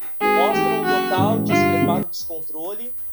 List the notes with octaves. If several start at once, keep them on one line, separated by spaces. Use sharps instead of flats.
G#3 C4 D#4 F#4 G#4 B4
E3 A3 C4 D#4 G4
F#3 A#3 C#4 F#4
A2 E3 G#3 C#4
G2 D3 G3 F4
C#3 E3 G#3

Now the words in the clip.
Mostra um total despreparo, descontrole